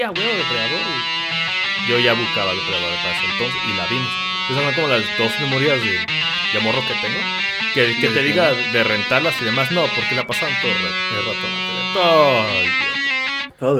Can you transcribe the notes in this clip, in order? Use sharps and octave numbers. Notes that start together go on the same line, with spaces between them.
D#3
E3
E3
F#3
G3
G3
F#3
F3
E3
F3
F#3
G3
F#3
G#3
A3
A#3
A3
D#3
E3
F3
G3
G#3
A3
G#3
G3
F#3
G3
A3
A#3
B3
C4
B3
B3
A#3
G#3
G#3
G#3
G3
F#3
B3
C4
C#4
C#4
C4
C#4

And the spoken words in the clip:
a huevo, Depredador, güey. Yo ya buscaba Depredador para ese entonces y la vimos. Esas son como las dos memorias de, de morro que tengo. Que, que te diga de rentarlas y demás, no, porque la pasaban todo el rato en la tele, todo el tiempo. Todo